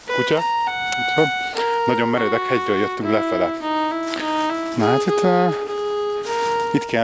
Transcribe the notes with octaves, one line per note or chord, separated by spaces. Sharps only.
B4
A#5
F#5
A#4
F#4
E4
D#4
E4
D#4
E4
G#4
G#4
G#4
A#4